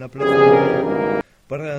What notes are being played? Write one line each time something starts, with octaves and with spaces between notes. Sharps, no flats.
G1 F2 C#3 G3 G#4
A#4
G#1 G2 E3 A#3 A#4